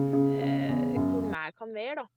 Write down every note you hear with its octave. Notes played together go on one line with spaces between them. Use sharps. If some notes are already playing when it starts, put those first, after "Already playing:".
Already playing: C#3
C#3
C#3
E2
F#2